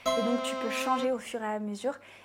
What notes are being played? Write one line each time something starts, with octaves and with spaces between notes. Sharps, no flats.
C4 E5 C6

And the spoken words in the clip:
et donc tu peux changer au fur et à mesure.